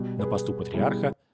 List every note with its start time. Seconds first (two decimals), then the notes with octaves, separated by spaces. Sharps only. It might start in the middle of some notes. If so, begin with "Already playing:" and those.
Already playing: B2 G3
0.19 G#4 B4
0.73 B2 G3 E4 G#4